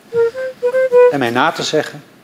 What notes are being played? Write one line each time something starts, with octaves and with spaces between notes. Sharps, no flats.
A#4
C5
B4
C5
B4